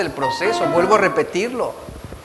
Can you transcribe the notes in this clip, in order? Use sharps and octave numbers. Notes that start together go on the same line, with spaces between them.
A#5
F4
E4
B3
C#6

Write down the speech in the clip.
el proceso, vuelvo a repetirlo.